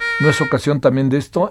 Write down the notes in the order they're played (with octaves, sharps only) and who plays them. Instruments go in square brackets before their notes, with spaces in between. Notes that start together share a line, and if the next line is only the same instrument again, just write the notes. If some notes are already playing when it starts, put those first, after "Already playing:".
Already playing: [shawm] A#4